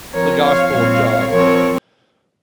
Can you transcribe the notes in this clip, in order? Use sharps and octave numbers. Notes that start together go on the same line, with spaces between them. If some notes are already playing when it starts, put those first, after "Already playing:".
F3 C4 A#4 C#5
C#5 F5
A#2 G3 C4 C#5 F5
F3 C4 A#4 C#5